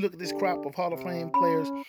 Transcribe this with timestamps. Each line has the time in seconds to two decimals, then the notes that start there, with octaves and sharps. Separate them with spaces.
0.22 D3 D4 G4
0.90 C3
1.34 C#4 B5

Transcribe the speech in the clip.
look at this crop of Hall of Fame players